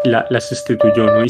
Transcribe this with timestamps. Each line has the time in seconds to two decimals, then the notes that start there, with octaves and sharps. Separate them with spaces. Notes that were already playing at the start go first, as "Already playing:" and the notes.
Already playing: D5
0.81 D5
1.08 D5